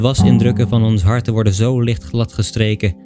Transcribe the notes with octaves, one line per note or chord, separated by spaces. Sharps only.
G2 F#3 G#3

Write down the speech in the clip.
wasindrukken van ons harten worden zo licht glad gestreken